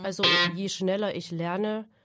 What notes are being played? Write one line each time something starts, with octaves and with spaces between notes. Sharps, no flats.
F3